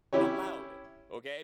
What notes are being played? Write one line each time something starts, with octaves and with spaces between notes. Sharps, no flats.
C#4 E4 G4 C#5